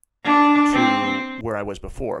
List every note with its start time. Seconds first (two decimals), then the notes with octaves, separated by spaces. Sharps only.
0.24 D4
0.72 C4